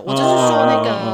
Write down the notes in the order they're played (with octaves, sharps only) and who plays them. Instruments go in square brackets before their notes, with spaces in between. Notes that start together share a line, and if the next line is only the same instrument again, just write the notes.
[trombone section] D#3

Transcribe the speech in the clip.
我就是说那个